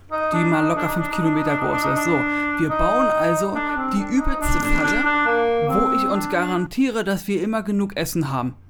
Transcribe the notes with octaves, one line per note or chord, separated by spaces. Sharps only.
D#4
D4
D#4
D4
D#4
D4
D#4
D4
D#4
D4
D#4
D4
D#4
D4
D#4
D4
D4
C4
D4
D#4
D4
D4
D4
D4
A#3
C4
D4
D4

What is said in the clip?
die mal locker fünf Kilometer groß ist. So, wir bauen also die übelste Falle, wo ich uns garantiere, dass wir immer genug Essen haben.